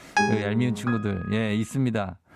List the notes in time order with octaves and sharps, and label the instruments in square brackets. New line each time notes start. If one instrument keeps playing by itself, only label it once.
[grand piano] G#2 G#3 G4 [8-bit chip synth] G#5
[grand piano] D#6 G#6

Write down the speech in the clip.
얄미운 친구들. 예, 있습니다.